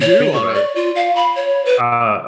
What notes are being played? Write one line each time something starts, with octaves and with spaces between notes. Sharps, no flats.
C#5
C#6
D5
F4
F5
B5
C#5
B4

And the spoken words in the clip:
you do think on about it? Uh,